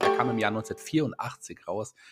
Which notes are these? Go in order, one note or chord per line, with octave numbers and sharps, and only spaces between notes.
F#3 A3 G4